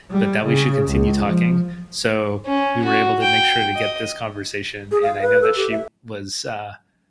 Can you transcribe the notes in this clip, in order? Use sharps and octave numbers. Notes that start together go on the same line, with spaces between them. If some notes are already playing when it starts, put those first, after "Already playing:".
G3
C#3
C#2
F3
C#4
F#4
G5
D#5
G#4
F5
B4
A4
G4
E5